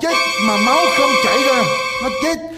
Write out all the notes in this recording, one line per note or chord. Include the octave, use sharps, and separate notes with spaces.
C5 C#6 D6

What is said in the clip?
chết mà máu không chảy ra, nó chết